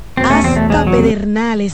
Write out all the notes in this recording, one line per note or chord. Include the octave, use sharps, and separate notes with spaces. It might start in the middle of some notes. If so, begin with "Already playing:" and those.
E1 C4
A3 C#4
E2 C4
A3
E1 G#3
F#3
C3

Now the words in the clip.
hasta Pedernales.